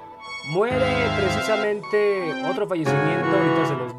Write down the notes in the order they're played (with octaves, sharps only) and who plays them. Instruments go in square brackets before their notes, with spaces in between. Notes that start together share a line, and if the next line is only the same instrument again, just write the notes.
[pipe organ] C#6
[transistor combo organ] D#2 G#2 [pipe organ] C4 E5 F5
[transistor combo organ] C#6
[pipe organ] C4 G5
[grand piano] G#2 C#3 [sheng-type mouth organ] F#4 C#5 G#5
[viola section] E3 [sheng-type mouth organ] F#4 C#6